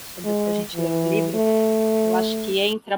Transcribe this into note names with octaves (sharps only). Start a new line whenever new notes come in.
G#3
E3
A3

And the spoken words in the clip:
sobre o que a gente leu no livro, eu acho que entra